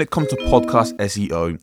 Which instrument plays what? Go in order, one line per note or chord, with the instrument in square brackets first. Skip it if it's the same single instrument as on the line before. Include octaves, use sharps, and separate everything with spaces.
[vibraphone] G#4 C5
B3 E4 D#5